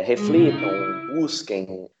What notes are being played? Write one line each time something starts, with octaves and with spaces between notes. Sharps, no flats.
G#3
B2
C#3
D#4
E4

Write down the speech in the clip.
reflitam, busquem,